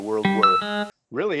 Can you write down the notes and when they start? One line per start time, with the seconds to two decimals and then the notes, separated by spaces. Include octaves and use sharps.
0.25 G3
0.43 E6
0.62 G#3